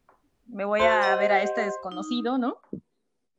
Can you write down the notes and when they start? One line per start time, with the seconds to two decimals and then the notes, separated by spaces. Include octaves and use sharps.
0.80 F#4 C5 A5
1.02 G4 D#5 F#5
1.92 D#4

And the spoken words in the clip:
me voy a ver a este desconocido, ¿no?